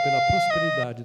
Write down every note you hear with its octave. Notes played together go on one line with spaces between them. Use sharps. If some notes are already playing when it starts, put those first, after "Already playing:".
Already playing: F5
D#5